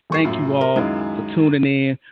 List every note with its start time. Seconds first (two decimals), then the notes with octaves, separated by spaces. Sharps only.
0.10 D#1 C#6 C7
0.24 F#2 A2 F4
0.61 A#4
0.76 C#2 F#2 D#3 G#3 E4